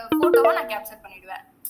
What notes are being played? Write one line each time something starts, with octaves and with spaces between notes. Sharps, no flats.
D#4
F4
A#4
E5